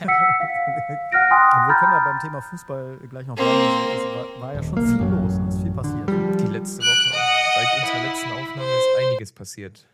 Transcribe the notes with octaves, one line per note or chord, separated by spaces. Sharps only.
F#5 E6 B6 C#7
F5 B6
F#5 F6 F#6 A#6 D7
G5 G#5 C6 D#6 F#6
A#5 B5 F6 G6 A6
A#3 C4
D#1
B1 F2 A#3
A1 F#2 F#3
D3
F3 G3
F#6 D7
D#5 F#5
E4
C5